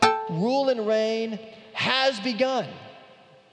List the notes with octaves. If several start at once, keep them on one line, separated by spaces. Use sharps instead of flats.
A4 G5 A5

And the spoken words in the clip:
rule and reign has begun.